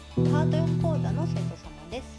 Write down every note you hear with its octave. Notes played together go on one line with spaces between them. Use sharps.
D#2 B2 E3